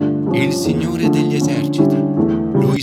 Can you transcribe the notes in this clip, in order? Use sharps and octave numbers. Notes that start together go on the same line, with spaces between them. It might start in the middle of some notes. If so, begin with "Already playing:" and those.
Already playing: G2 D3 A3 D4 F4
G2 F3 C#4
E2 E3 A#3
D3 F3 A3
D3 F3 C#4 F4
D3 G3 C#4 E4
E2 E3 A3
C#3 G3